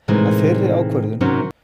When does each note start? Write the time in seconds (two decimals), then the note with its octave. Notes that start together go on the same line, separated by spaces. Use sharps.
0.08 A2 C3 D#3 E3 G#3
1.21 C3 D#3 F#3 C4 C#4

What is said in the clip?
að þeirri ákverðun